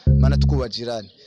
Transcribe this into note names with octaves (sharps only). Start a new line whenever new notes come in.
C#2